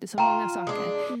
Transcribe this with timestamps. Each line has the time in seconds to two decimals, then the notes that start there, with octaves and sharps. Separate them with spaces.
0.18 F4 G5 A#5
0.67 G#3 D4